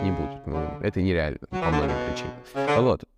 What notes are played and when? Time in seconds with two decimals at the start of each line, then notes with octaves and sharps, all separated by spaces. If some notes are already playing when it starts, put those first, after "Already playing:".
Already playing: C#3
0.53 D3
1.53 F#3
1.62 E3
1.71 D3
1.79 C#3
1.88 B2
2.56 C#3
2.67 D3